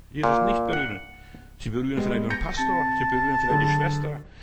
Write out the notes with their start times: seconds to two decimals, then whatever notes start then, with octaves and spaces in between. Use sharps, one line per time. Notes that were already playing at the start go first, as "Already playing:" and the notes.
0.23 A#2
0.73 F#5
1.97 G3 G#3 B3
2.30 G6 A#6 C#7
2.58 C3 A5
3.49 D3 F#3 G#4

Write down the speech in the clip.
Jesus nicht berühren. Sie berühren vielleicht den Pastor, sie berühren vielleicht die Schwester,